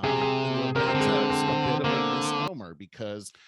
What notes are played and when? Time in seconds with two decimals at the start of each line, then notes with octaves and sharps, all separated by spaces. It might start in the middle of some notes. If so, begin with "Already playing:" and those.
0.03 C3 G#4
0.21 G#4
0.75 C3 A#4
0.88 C4
0.94 D3
1.00 G#3
1.12 G#3
1.30 C4
1.48 C4
1.84 D3 A#3